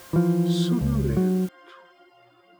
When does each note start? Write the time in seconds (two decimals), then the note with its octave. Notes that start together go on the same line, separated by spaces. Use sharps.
0.13 E3 F3
0.81 C#2
1.17 F#3